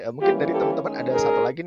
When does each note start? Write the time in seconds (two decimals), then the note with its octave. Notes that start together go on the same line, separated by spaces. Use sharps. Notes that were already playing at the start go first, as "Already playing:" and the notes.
0.21 E3 G3 A#3 C#4 F4 G4
0.51 G4 A4
0.81 D#3 G#3 C#4
1.11 G#4 A#4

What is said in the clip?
eh, mungkin dari teman-teman ada satu lagi